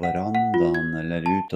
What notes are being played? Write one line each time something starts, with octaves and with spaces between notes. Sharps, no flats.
F#5
F#5
F4
G#6
A5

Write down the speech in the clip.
verandaen eller ut